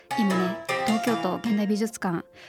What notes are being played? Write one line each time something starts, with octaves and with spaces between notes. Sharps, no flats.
C#4
A#2 E4
F3 C4 G4
F5
E3 F5
A#3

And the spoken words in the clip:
今ね東京都現代美術館